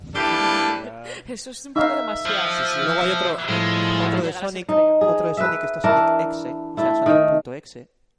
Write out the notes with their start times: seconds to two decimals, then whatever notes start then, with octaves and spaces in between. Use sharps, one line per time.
0.15 A#3 D4 E4 G4 A4 B4
1.76 D#4 E5 F5
2.26 F3
3.49 A2 F3 G#3 E4
4.69 D#4
5.01 G#4
5.37 B4 E5
5.84 E3 D4 E4 A#4
6.77 A3 E4
7.06 D#3